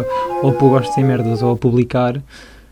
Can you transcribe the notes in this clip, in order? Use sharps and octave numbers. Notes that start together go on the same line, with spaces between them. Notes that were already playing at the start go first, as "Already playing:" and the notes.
Already playing: C5
B5
F4
G#5
B4 G#5
D4
G#4 F5
F5
G#4
G5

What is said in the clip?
a, ou a pôr gosto sem merdas ou a publicar.